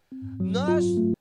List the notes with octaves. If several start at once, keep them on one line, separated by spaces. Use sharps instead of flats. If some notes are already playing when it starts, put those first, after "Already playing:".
C4
F#3
F4
A3